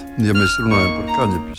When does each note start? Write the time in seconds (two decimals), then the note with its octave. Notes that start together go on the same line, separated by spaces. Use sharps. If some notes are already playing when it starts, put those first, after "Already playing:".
Already playing: C#4 F4
0.35 F6
0.71 A#3 D#4 C#6
1.07 A#5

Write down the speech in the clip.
Ja mēs runājam par kaņepju